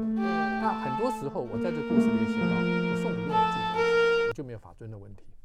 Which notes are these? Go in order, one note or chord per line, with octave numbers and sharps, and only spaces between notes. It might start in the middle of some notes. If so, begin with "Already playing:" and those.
Already playing: A3
G4
A4
A#3 A#4
A#3
A3
F3
A4
A#4